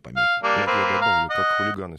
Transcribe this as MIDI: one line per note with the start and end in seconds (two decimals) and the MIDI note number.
0.17 0.36 77
0.43 0.66 55
0.43 0.66 58
0.43 0.66 62
0.67 1.00 58
0.67 1.00 60
0.67 1.00 71
1.01 1.22 77
1.01 1.22 82
1.30 1.72 75
1.30 1.72 78